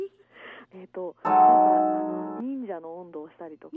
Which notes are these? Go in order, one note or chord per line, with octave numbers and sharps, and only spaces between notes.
F#3 G#3 D#4 A4